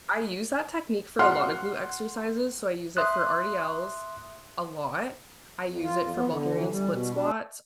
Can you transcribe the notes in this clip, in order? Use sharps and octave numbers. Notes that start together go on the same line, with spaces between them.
F#5 C6 F6 C7
E5 C6 D#6 F#6
F2
F4
F2
B3
D3
E3
G3
B2
D4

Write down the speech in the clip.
I use that technique for a lot of glute exercises. So I use it for RDLs a lot. I use it for Bulgarian split squats.